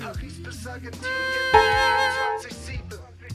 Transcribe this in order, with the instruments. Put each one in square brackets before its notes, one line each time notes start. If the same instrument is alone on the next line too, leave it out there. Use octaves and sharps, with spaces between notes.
[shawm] C5
[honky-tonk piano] A4 G#5 A#5